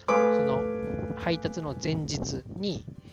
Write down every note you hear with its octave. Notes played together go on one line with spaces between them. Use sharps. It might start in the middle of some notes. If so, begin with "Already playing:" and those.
A3 B4 F5 G#5 D6